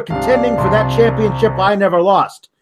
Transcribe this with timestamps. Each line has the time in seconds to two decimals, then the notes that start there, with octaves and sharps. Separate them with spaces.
0.10 C2 C3 F3 D4 F5
0.34 D5
0.58 C2 C3 F3 D4 C6